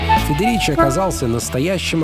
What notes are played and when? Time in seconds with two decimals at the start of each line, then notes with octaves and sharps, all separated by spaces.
0.09 A5
0.44 F#5
0.76 E4